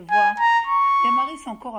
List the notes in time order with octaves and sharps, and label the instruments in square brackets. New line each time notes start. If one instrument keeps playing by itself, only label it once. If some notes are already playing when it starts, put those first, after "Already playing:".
[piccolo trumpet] G#5
A#5
C#6